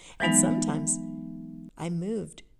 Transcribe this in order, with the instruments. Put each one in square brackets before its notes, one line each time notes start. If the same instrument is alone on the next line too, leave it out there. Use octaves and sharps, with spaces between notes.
[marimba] E3 F#3 G#3 B3 D#4